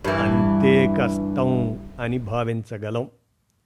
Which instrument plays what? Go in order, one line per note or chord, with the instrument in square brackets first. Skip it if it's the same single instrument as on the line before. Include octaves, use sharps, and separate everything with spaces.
[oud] G2 E3